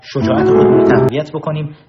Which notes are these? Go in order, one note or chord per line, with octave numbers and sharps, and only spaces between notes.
A2 E4
F#4
A4
G#3 G#4
E4
C3